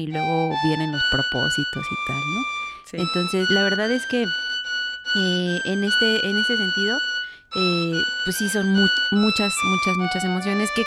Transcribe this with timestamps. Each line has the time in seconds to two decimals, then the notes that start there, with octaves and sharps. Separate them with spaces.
0.12 G5
0.53 A5
0.95 F#6
1.36 F#6
1.77 D6
3.00 E6
3.41 F#6
3.82 G6
4.24 F#6
4.65 F#6
5.06 F#6
5.48 G6
5.88 F#6
6.29 F#6
7.53 E6
7.94 F#6
8.35 G6
8.76 F#6
9.17 E6
9.58 D6
10.00 F#5
10.42 D5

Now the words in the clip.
y luego vienen los propósitos y tal, ¿no? Sí. Entonces, la verdad es que eh, en, este, en este sentido, eh, pues sí son mu- muchas, muchas, muchas emociones que